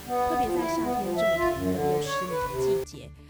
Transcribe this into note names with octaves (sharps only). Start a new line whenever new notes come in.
B3
F3
E4
B3
F3
E5
F4
F#2
D3
C#5
B4
C3